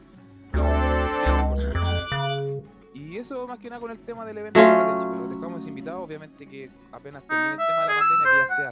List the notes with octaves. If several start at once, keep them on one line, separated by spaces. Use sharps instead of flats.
D2 C4 D4 A4
C#2
F2 D6 F#6
C#3
F#3 A3 C#4 F4
D#4
E5
G#4
E6
C5
F#5